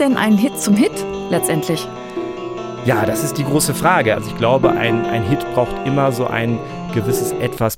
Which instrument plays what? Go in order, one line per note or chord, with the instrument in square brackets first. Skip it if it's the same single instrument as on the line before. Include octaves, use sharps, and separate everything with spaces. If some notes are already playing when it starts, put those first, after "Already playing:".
Already playing: [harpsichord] D3
G3
B3
D#2
D3
[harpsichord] G3 [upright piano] G4
[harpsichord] B3
[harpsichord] B2 [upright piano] F#4
[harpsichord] F#3
A3
B2
[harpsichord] B2 [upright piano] F4
[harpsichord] F#3
A3
B2
[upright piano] F4
[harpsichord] D2 [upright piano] E4
[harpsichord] C#3
F3
D2
D2
C#3
F3
D2
[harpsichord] B2 [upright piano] F4
[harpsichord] G3
A#3
B2
B2
G3
A#3
B2
D#2
C#3
F3
A3
[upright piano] G4
[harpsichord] D#2 [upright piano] F#4
[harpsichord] C#3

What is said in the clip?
denn einen Hit zum Hit letztendlich? Ja, das ist die große Frage. Also ich glaube, ein, ein Hit braucht immer so ein gewisses Etwas,